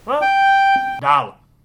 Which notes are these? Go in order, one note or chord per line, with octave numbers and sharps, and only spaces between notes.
G5